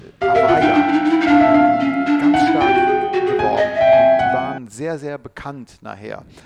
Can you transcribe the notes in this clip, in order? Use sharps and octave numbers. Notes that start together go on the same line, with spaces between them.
G4 F5
A#4 E5
F4 F#5
D#4 G5
D4
E4
D#4
D#4
E4
D#4
D4 F5
E5
F5
C#4
D4
D4
D#4 F#5
E4
F4 G5
G4
F#4
G#4
F#4
G#4
G#5
D#5
E5
G5
G#5
F#5